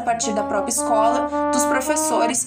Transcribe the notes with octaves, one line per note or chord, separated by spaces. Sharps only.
C#4
D4
D4
D#4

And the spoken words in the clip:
partir da própria escola, dos professores